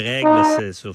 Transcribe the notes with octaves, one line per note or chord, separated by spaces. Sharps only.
D#4